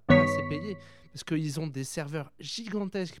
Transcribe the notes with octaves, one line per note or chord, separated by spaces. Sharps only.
G2 D#3 B3 C#5 C#6 B6